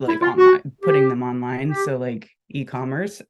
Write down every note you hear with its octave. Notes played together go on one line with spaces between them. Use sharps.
E4
F4
F#4
G4
G4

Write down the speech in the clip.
like online, putting them online. So like e-commerce.